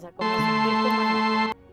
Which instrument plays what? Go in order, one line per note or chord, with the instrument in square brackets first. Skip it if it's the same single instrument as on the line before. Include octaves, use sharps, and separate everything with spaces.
[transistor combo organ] A3 C6